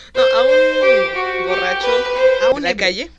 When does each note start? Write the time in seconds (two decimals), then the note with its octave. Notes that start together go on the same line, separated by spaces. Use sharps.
0.15 C5
0.49 C5
0.82 G4
1.15 F#4
1.48 G4
1.82 B4
2.16 C5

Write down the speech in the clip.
No, a un borracho A un de la calle.